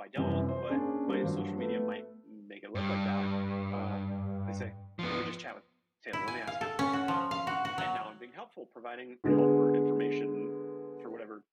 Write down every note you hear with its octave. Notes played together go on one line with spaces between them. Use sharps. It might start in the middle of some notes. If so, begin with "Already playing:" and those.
F#2 C3 E3 F3 G3
C5
A#3 C#4 D4 G#4
G3 A#3 D4 G4 A#4 C5
G2 F3 F#3
A3 B3
G2
F3 B3
E4
G#5
F5
A4
C#4
F#4
F3
F5
F#4
F#4
F#3
D3 G#3 B3